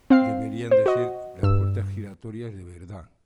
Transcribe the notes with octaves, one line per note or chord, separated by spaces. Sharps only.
C4 F5 C7
C5
F#4 D#5
G2 E6